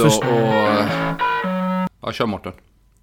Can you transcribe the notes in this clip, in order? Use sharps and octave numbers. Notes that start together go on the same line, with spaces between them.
C3
A#4
A3 D4
E3 C#4
A#4 B5
F#3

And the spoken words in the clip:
Och... Ja, kör Mårten.